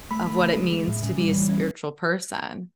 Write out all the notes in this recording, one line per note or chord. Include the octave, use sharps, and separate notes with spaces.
A3 B5
A3
D3
G#3
G#3
A2
C#3
G3
E3
C#4